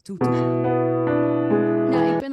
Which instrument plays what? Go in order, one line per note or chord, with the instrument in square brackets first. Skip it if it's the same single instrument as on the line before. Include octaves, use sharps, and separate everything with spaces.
[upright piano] B2 [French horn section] E4
[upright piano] B3
D4
G#3
E3